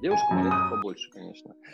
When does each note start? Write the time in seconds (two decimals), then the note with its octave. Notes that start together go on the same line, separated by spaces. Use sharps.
0.11 G#5
0.31 F#2
0.51 D#6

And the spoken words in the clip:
Девушка маленько побольше, конечно.